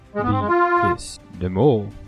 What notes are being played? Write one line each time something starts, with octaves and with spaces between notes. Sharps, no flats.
G#3
B3
C4
G#3
F4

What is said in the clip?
Wie is de mol?